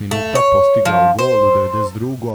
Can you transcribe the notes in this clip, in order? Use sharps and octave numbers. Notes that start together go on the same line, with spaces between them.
A3
C#5
F3
C5